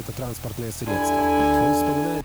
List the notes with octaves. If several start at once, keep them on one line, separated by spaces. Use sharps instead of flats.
D3 G3 E4 G#5